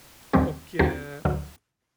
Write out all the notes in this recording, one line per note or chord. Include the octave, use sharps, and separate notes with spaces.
D#2 D#3 F#3 C4 G4
D#2 D#3 F#3 C4 G4
D2 D3 F#3